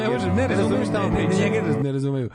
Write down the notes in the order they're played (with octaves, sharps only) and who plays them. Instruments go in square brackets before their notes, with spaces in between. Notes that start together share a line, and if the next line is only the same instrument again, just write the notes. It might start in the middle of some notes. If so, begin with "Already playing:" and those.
Already playing: [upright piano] B2 B3 F#4
[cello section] F#2
[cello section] A2 [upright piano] D3 A3 D4
[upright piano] E2 E3 A3 F#4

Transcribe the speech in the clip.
Ne može, ne razume, šta ne, ne, ne, njega ne- ne razumeju.